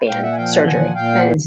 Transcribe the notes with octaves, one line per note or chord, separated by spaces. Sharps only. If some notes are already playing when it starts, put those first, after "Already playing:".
A#2 F5 G5
E5 F#5
G#5
F3 F5 G5
F#5 G#5
A#2 F#5 G#5
A#2 F5 G5
F#5